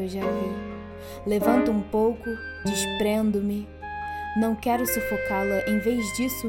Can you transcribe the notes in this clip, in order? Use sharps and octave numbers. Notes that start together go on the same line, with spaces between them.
G#3 A#3 C#5
G#3 D4
G6
G3 A5
G#5
F4
C5
C6